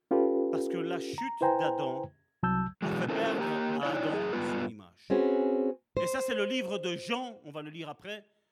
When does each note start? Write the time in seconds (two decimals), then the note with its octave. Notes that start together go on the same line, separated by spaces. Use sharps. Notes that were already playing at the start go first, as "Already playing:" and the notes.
0.11 C#4 F4 G4 A4 B4
1.18 A#5
1.41 E4 B4 C5 G5 G#5 A#5
2.43 C2 F#3 A5 E6 G6
2.82 B2 E3 F#3 G#3
3.08 C#4 E4 F4 A4 A#4 C5
3.39 A#3 G4 A#5
3.83 D#4 E4 C#5 D5
4.13 F#2 G#4
4.32 G2 B3 F4 B4
5.10 C4 C#4 F#4 G#4 B4
5.97 C5